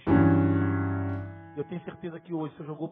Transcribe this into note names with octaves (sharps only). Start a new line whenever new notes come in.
G2 E3 F#3 C#4